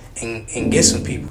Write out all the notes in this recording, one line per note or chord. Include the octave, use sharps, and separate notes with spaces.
G1 F2 D3 F3 A3